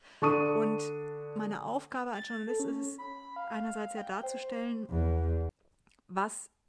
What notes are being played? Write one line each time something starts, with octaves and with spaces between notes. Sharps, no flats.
D3 D4 A5 C#6 D#6 D#7
A6
A4
C#4
B5
F5
G5
C5
E2